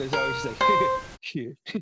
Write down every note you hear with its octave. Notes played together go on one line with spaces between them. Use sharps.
A#4
C5